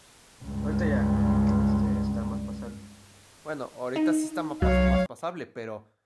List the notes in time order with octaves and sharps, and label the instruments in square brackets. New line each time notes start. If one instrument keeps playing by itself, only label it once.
[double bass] C#2 G2
[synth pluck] D#4
[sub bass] C2 [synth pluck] F#3 [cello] C#5 F5